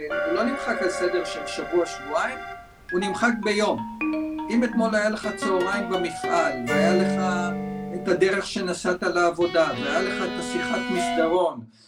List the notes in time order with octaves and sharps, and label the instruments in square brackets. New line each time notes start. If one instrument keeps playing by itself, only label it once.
[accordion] G4 F5 [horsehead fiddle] C#5 [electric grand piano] D5 F6 F#6
[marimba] G#6
G#5
G6
B5
A3
A#5
D#4
D#5
A#5
A#3
G3
[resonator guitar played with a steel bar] G4
C#4
A#4
A#3
F#5
G4
E5
[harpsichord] G2 D3 A#4 D5 F5
[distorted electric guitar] F#4
[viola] G#3 [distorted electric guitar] B3
[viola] F#5
[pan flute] F5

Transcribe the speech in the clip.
הוא לא נמחק על סדר של שבוע-שבועיים, הוא נמחק ביום. אם אתמול היה לך צהריים במפעל והיה לך את הדרך שנסעת לעבודה, והיה לך את השיחת מסדרון,